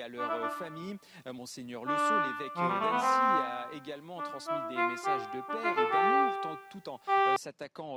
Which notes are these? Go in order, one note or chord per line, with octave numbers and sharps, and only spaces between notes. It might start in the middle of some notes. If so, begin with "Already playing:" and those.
D4
E4
D4
D4
F3
G3
A3
B3
C4
D4
E4
F4
G4
D4
F4
A4
G4
G4